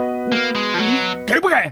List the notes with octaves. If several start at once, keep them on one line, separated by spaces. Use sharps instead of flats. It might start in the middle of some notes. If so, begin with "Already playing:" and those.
Already playing: B3 F#4 B4 D#5
A#3
G#3
F3
F#3